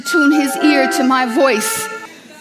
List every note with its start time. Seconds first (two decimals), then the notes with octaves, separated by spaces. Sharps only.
0.04 F6
0.30 A4 C#5 G5
0.55 E4 F4 G4
1.19 A4 F6